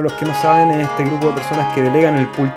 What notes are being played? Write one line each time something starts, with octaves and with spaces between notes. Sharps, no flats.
G#3 A#4
C#3 G#4
D#4
G#3 C#4
C#3
G#3
A#3
C#3
G#3 C4
C#3 A#3
G#3 C4
C#3 D#4
G#3
C#3
G#3
C#3
F3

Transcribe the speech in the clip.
los que no saben, es este grupo de personas que delegan el pool